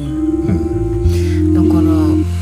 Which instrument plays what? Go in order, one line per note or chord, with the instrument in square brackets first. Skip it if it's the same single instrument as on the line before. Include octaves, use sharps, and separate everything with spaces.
[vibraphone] D#4
E4
F4
F4
D#4
D#4